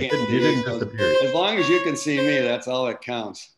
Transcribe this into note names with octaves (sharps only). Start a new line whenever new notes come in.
B4
B4
C5
C#5
C5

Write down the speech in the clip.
You didn't, you didn't disappear. As long as you can see me, that's all that counts.